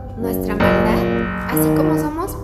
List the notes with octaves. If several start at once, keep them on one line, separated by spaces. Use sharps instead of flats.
F#2
F#1 A#2
D#3